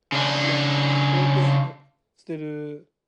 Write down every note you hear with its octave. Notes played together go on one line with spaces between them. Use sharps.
C#3 D4